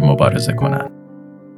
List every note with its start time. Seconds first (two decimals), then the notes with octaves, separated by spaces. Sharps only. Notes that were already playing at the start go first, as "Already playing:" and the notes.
Already playing: F#4 A#4 E5
0.23 G#2
0.35 A#2
0.48 A#2
0.61 C#3 G#4 C#5 G#5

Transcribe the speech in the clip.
مبارزه کنند.